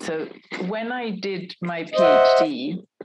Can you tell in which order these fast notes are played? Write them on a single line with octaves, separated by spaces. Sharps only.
D#5 C5 E5 F#5